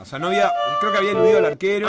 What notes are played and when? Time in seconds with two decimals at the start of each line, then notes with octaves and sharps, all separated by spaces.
0.19 F5
0.58 D5
1.13 A4 E5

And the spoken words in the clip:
O sea, no había. yo Creo que había eludido al arquero.